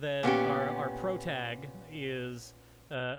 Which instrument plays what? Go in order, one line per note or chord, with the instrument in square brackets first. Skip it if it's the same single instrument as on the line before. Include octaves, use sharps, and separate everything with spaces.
[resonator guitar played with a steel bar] A#2 B3 C#4 G4